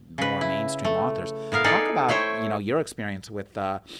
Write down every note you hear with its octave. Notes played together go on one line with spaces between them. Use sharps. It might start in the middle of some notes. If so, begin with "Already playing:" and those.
C#3 B4
E4
A3
A2 B3 A#4 F5
D#4 G#4 A4 D5
A3 E4 C5 C#5 G5